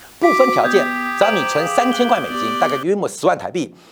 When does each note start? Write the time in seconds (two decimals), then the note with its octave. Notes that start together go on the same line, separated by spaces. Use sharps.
0.24 F#4 D6 B6
0.64 B3 G4 D#6 G6 G#6
1.22 C5 A#5 D6 D7 F#7
1.57 G#4 F5 D#6
1.92 F#6 G7
2.30 B3 G4 D5